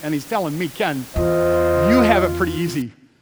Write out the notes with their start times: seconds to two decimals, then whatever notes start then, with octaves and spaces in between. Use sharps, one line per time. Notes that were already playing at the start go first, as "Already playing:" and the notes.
1.16 E2 F4 C5 D#5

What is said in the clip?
And He's telling me, Ken, you have it pretty easy.